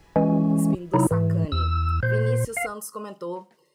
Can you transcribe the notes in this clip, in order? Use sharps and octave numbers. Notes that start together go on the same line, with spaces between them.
E3 G#3 C#4
C3 F#3 D#4 E4
G#2 E3
E2 E6
A#2 C5
F5